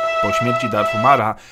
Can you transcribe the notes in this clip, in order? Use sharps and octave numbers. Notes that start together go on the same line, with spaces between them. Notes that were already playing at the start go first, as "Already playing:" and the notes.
Already playing: E5
E5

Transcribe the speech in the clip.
Po śmierci Darfumara